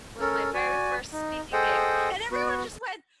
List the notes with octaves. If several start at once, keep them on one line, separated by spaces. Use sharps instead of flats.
C#4 A4 A#4
F#4 D5 G#5
D#4
G#4 A4 C5 D#5 F#5 G5
B3 F#4